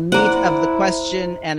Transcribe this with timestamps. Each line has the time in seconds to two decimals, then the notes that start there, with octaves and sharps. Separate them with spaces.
0.12 E4 C5 D5 F#5 A#5